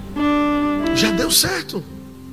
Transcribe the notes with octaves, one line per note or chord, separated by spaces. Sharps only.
D4
E4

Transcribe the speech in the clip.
Já deu certo.